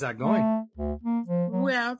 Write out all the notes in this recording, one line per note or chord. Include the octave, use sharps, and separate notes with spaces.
A3
D2
A#3
F3
F#3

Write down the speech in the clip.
that going? Well,